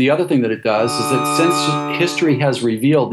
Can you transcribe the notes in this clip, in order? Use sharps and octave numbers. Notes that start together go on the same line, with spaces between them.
D3 F#4 D#6